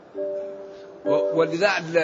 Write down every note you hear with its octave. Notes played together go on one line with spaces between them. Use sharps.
D4 G4 D5
D4 G4 B4 D5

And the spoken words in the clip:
ولذا